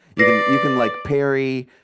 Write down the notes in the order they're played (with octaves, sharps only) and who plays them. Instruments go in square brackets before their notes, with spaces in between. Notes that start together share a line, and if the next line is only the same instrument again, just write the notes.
[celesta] B4 A#6 C7 [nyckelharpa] D5